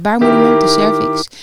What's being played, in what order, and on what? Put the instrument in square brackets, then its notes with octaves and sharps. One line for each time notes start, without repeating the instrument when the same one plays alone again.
[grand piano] D#3 E4 G4 A#4